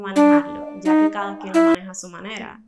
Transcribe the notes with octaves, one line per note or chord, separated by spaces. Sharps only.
D4
D#4
E4